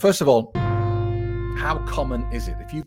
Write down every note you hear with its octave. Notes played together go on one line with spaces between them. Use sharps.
G#1 B2 F4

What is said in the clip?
First of all, how common is it? If you've